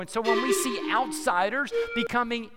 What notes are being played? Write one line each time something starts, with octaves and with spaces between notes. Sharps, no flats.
G4
F4
G4
F4
F4
D#4
A#4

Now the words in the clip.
And so when we see outsiders becoming